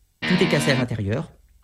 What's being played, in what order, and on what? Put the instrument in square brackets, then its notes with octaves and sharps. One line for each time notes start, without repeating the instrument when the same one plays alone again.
[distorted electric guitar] D#2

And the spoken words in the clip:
tout est cassé à l'intérieur,